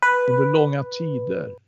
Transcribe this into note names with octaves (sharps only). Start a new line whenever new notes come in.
B4